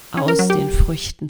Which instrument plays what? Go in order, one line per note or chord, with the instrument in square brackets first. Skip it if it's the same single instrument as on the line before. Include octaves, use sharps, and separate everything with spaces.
[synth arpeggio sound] C#4
A#4
F#3
G4